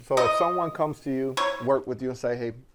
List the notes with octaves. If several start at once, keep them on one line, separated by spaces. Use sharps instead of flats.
D#5
C#5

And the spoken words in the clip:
So if someone comes to you, work with you, and say, "Hey,